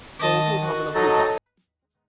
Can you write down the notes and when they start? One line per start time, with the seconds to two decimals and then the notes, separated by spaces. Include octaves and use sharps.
0.19 D#3 D#5 A5
0.63 F#4
0.95 F#3 D#4 A4 D#5 A5